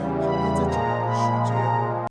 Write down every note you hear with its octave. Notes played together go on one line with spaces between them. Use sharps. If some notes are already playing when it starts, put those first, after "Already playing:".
Already playing: E2 C#3 E3 G3
B5
A#2 F3 G#3 A#5
B5
A#5